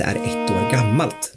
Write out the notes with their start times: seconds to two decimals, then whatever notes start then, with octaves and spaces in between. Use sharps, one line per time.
0.11 A#3 D#4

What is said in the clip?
är ett år gammalt.